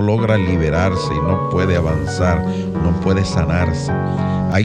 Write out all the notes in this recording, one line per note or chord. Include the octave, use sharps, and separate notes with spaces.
G3 B4
B4
A#4
D2
A#4
A#3 B4
C#5
B4
C#3 C#5
B4
D5
C#4 C#5
G2 G4
G2 A#4
F#5
F#3
A#5
G3
E2
C#4
C#3
A#3 A#5
F#2 G5
F#2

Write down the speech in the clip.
logra liberarse y no puede avanzar, no puede sanarse. Hay